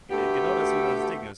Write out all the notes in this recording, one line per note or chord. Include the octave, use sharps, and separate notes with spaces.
D2 A3 B3 G4